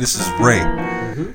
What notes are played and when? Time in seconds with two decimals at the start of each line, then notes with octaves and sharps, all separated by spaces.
0.14 F#3
0.19 F3 A#4
0.39 E3
0.48 A#3
0.58 F3
0.78 F3 F#4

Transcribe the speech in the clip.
This is Ray. Mm-hmm.